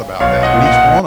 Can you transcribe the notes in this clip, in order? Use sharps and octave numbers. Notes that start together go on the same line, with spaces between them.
B1 C#5 F5
D#5 F#5
A#2
D#5 F#5